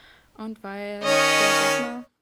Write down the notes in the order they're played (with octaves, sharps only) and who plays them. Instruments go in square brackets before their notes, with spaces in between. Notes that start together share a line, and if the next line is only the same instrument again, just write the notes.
[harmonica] D#3 C#4 [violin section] C#5 D#5